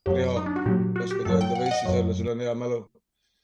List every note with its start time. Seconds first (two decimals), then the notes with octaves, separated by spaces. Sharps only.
0.06 F#2 F#3 G4
0.37 D#4
0.46 D4
0.56 F#4
0.66 A#2 F#3 G4
0.96 F#4
1.11 G4
1.25 G2 F#3 A4
1.41 G5
1.55 F#5
1.66 F#5
1.71 D#5
1.85 F#2 F#3